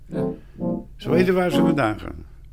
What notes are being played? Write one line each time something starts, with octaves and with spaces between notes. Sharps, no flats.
D#3 F#3 A3 C4
C2 A#2 F3
B1 B2 G#3
A2 F#3 A#3 C#4 F4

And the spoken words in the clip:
Ja. Ze weten waar ze vandaan gaan.